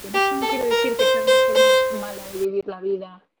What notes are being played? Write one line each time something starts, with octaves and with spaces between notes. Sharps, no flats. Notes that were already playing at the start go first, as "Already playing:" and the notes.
G4
A4
A#4
C5
C5
C5